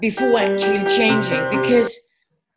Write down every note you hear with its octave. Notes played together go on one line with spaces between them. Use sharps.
G4
G3
G4
G4
C3
C4
C3